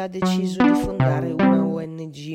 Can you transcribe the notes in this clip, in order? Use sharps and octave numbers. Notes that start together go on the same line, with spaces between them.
F#3
B3 D4
C3
G3 C4